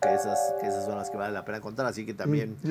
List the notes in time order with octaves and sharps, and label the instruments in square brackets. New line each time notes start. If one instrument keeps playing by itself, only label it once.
[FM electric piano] G4 C#5 D5 F5 F#5 G#5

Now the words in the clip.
Que esas, que esas son las que vale la pena contar, así que también, y